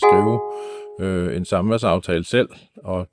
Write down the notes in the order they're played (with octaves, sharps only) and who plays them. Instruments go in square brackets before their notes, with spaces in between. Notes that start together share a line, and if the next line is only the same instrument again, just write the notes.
[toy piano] F#4 G#4 D#5 F#5 G#5 D#6